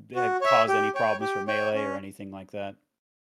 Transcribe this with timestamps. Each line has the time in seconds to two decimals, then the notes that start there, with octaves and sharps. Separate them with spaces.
0.15 F#4
0.41 C#5 E5
0.69 G4
0.95 C#5 G5
1.20 G4
1.48 C#5 G5
1.74 C#4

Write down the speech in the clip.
uh, cause any problems for melee or anything like that?